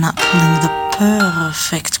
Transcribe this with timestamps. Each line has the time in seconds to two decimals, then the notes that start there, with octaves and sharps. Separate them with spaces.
0.17 D#4 G4 A#4
1.20 F6